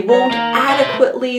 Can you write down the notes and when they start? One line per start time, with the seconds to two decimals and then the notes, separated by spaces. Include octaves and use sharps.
0.08 G3 C#5 A#5
0.31 D#3 A#3
0.69 C5 E5
0.89 A3 B4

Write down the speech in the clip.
won't adequately,